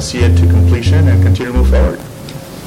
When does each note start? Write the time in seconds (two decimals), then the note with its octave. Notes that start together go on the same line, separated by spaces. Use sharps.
0.20 F2
0.86 F#2
1.56 C2